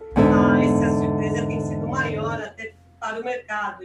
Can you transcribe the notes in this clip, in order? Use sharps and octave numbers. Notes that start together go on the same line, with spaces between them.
E2 G#2 D3 B3 E5